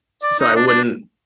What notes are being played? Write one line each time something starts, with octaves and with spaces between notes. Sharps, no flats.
D5
D#4
D4
D4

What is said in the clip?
so I wouldn't